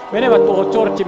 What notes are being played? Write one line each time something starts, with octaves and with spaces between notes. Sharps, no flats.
G2 D#3 G3 A#4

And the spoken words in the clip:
Menevät tuohon Georgin